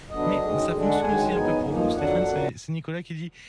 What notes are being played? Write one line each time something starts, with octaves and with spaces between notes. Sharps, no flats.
D2 D3 F#3 B3 D4 D#5
F#2 D#3 G#3
D3 G#3 D4
F#5
F#2 D#3 G#3 G#5
G#2 F#3 B3 D#4
F2 F3 A#3 D#4
F2 D3 F#3 D4 F#5
A#2 F#3 A#3 D4